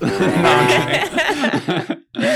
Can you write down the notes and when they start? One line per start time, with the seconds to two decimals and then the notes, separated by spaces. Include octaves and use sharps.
0.08 G2
0.19 F#2
0.31 F#2
0.42 B2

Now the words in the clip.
no, I'm kidding.